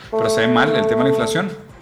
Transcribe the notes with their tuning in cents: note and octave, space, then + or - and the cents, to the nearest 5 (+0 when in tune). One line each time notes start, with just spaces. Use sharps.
A3 +5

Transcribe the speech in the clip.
pero se ve mal el tema de la inflación.